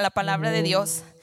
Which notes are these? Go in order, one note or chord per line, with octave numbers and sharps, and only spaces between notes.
E3
D#3
E3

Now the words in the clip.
la palabra de Dios